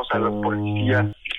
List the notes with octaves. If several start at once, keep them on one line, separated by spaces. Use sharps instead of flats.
G#2